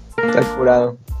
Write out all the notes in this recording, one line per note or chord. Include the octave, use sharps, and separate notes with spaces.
A#4
A#3
D4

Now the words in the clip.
está curado.